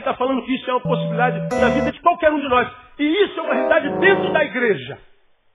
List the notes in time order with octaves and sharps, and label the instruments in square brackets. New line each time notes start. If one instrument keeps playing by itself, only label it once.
[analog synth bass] E3 [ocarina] D5
[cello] D#2 E5 [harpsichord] B3 [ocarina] C5
[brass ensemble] D#4 G4 C5 D#5 E5
E2 G#2 D#3 F#3